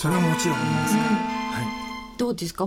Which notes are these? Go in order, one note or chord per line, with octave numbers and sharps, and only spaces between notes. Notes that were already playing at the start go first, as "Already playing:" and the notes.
A3 B3 B4
D#3 F6
C6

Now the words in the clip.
それはもちろん見ます、うん、はい、どうですか？